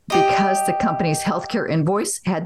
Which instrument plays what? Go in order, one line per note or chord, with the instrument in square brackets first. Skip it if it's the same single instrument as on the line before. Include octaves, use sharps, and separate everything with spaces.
[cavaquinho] G4 D#5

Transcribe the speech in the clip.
because the company's healthcare invoice had